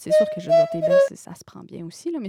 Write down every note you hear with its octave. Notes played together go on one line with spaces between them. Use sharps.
D#5
E5
D#5
C#5